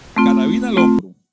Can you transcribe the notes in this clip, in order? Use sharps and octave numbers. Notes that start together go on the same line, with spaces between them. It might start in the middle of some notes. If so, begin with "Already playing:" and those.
A3 C4 F4
A3 C4 F4